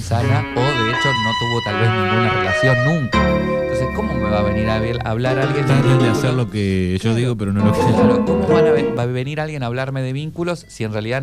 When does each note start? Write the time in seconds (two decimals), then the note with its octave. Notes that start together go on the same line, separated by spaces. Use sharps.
0.20 C#3
0.59 E4
0.96 B5
1.71 F#3
2.48 D#5
3.13 D2 F#3 E4 C5 A#6 D7
5.26 D4 G4
5.42 D3 D#4 A#4
5.55 A4
5.69 B3
5.82 C4 F4
6.00 G#3 D#4 F4 F5
7.59 F3 A3
7.77 F2 D#3 B3 C4 A5
7.96 G#3 A3 B3 C4 B4
8.27 E2 G3
8.48 D#3 A#3 E4
8.77 A#3 C#4